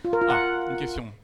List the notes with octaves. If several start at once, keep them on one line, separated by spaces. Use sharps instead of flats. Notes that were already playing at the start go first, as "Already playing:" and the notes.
F4
A#4
F4
F#5